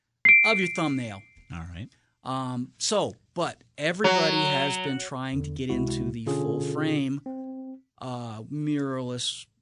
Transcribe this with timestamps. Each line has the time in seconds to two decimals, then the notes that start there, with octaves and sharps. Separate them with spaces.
0.25 C7 D7
4.04 F#3
5.33 E2 D3
5.69 C#2 C3 G#3 E4 F#4
6.26 B2 D3 C#4 F4 G#4 A4
7.26 C4